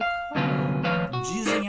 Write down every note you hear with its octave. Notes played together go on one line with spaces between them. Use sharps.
F5
C2 D3 F#3 B3 C#4 F4
D#2 F3 A3 B4 C#5 F5
F#4
D#4 F4 G#4 A#4 C5 D5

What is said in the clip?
Hubble. Dizem